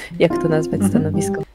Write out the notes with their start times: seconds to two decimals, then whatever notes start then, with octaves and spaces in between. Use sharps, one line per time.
0.10 F3
0.30 C4 F4
0.52 C4
0.72 G2
0.93 G2
1.14 G3 G4